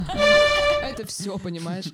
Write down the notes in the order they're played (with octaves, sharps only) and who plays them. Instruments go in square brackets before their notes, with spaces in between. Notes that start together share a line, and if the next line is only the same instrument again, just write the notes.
[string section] D5